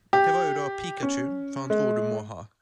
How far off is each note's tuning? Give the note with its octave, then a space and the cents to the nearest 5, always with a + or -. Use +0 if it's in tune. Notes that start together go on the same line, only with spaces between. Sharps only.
G4 +5
C#4 +10
G#3 +35